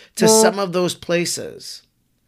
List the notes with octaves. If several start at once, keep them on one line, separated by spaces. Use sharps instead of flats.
A3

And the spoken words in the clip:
to some of those places.